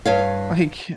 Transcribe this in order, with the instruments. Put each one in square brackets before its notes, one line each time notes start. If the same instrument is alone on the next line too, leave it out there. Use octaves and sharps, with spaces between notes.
[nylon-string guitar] G2 C#5 F5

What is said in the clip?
like